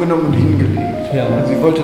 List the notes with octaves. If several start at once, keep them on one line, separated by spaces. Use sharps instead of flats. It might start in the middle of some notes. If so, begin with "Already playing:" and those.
G1 F2 D#3
F5
D#5
D5
C5
A#1 A#2 F3 C4 D#4
D5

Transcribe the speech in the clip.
genommen und hingelegt. Ja. Also sie wollte